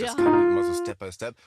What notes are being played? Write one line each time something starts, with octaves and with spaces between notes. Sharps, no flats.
F4
D#4
F4